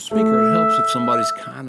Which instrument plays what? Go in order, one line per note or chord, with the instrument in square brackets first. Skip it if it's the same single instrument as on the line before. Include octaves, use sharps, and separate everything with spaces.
[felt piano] A3 [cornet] E5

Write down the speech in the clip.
speaker, it helps if somebody's kind